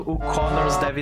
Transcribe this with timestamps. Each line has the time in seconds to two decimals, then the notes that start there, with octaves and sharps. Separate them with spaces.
0.20 D3 F5
0.50 F#3 E5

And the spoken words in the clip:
o Connors deve